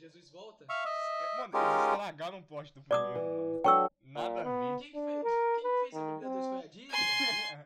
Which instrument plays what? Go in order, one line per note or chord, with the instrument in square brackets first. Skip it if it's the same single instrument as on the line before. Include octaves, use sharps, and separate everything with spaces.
[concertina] E5 F5 C#6
D#5 E5
G#3 C#4 D#4 F4 G4 A#4
[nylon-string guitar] B2 [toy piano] D5 D6 D#6
[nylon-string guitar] E3
[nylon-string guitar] F#3 D4 A4 [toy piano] G5 C#6 E6
[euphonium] A#2
B3
D4
A#4
B4
D#3
C4
[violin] G#5 C6